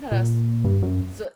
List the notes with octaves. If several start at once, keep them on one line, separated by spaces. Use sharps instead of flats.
A#2
G2
F#2